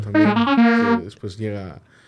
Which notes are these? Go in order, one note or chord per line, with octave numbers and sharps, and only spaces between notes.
D#4
G#3
A#3
C#4
A#3